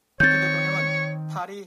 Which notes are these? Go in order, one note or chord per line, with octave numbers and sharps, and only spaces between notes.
D#3 C4 C#5 G6 A6